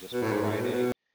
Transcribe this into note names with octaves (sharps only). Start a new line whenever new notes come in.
B2
A2
G#2
G#2
A2
B2
B2